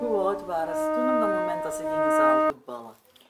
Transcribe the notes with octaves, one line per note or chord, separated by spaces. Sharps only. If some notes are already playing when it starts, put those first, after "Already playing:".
Already playing: D4
D#4
D#4